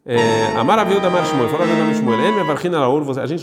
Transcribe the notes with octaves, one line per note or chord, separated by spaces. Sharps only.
G#1 A3 A4 A5 A#5
F1 E4 D#5 G5
D#3
A3 D#4 E5
C#5 B5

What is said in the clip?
Amar Aviu da Mar Shmuel, falou Aviu da Mar Shmuel, En mevarchin alaur, a gente